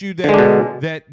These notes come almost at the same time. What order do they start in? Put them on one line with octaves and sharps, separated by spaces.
D3 G#3 D4 B2